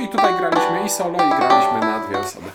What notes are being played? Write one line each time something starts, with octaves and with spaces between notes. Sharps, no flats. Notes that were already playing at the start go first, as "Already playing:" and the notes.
Already playing: G3
G4
F#4
E4
E3 G3 D4 F#4
G4
E4
F#4
F#3 A3 D4 G4
E4
F#4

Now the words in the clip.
i tutaj graliśmy i solo i graliśmy na dwie osoby.